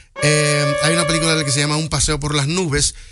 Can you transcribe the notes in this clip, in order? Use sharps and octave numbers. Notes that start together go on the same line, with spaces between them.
C#5 D5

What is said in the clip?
eh, hay una película que se llama Un Paseo por las Nubes,